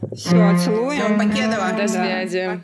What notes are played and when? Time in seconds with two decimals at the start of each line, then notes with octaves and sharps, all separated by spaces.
0.27 F3
0.96 G#3
1.32 A3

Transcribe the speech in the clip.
Все, Все, целуем. Покедова. До связи.